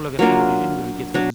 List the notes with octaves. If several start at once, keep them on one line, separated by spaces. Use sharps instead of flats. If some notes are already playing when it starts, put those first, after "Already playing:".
F#3 A#3 D4 F4
F#3 D4